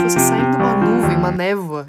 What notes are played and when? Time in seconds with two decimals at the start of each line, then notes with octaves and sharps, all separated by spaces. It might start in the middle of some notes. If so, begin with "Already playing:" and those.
Already playing: F3 G5
0.16 C3
0.38 C3
0.60 C2
0.81 F3
1.03 D#2